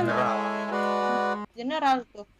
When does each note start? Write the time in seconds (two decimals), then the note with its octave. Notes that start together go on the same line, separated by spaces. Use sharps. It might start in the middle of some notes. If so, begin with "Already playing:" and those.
Already playing: G#3
0.08 E4 A4 C#5 E5 G#5
0.70 G#3 F#4 B4 D5 F#5
1.02 G#3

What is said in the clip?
general. general tuh.